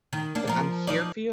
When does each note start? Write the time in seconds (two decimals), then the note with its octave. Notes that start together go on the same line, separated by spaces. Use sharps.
0.13 D#3
0.35 A#3 D4
0.48 F3 A#4
0.87 F3 D#4 D5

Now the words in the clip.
Like, I'm here for you.